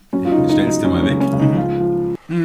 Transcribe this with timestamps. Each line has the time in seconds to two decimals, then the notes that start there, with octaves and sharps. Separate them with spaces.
0.13 F#3 C#4
0.25 F4
0.32 D#4
0.38 C#2
0.49 D#4
0.61 F#3
0.67 D#4
0.84 F#3 C#4
1.02 C#4
1.10 C#2
1.20 C#4
1.33 C#2
1.39 D#4
1.57 F3 F4
1.80 F3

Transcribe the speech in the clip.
Ich stell's dir mal weg.